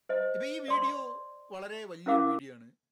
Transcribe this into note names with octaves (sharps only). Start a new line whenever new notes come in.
C5 D#5
D5 C6
C#4 E4 A#4 F5 D6